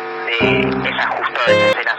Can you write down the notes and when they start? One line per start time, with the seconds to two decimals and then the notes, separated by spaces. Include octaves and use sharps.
0.40 C#2 C3 G3
1.47 G#2 F3 C5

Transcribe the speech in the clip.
de esa justo de esa escena